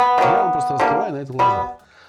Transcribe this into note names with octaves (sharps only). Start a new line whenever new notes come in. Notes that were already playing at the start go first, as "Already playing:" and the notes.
Already playing: B3
D#3 F#3 A#3
D3 G3 A#3
B2 G3 B3